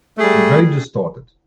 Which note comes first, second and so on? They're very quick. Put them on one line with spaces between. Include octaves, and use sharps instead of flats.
A3 G#4 G3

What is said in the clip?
and very distorted